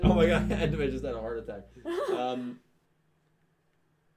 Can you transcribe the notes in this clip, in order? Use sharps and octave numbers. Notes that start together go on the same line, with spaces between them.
A#1 F3 G#3